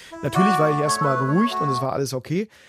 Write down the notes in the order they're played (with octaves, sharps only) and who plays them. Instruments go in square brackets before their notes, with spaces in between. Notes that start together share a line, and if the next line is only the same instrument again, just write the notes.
[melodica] E4
F#4 D5
D5
A3
D5
A3
C#5
A4
A3 B4
A3 C#5
A3 F#4